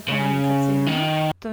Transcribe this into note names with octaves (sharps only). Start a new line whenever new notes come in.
C#3
D#3